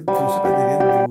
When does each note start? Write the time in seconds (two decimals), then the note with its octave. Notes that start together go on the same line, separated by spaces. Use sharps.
0.08 G3
0.45 G4
0.80 G4